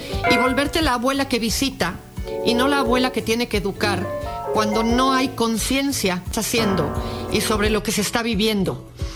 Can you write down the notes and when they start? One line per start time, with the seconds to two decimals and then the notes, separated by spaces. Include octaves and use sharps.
0.24 B4 F5
2.23 A#1 F#3 G3 A4
3.79 G2 G#3 F4
4.00 D5 C6 A6
4.25 F5 A#5 E6
4.43 G#4 C5 C#5 A5
4.71 G#1 E4 F#5 A#5 C7
4.89 F#4 A4 A#4 F5 F#5
6.57 A1 F#2 A#3 E6 G6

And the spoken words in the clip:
y volverte la abuela que visita y no la abuela que tiene que educar cuando no hay conciencia haciendo y sobre lo que se está viviendo.